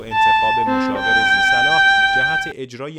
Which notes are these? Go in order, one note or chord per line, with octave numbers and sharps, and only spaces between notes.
A5
C4
G5